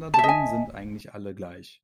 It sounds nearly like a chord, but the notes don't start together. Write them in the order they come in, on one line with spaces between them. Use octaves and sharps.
A5 E5 D#5 G#5